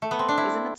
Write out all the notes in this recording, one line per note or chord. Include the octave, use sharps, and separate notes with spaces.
A3
B3
C4
D4
E4